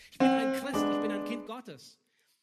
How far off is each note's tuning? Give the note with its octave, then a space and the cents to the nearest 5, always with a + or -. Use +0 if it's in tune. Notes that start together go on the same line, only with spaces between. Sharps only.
C4 +30 F#5 +0
G#3 +0 B3 +0 D4 +0